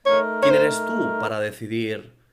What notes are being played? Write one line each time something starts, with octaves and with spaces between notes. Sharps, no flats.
A3 D#4 A#4 C#5
C#5
C5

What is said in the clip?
¿quién eres tú para decidir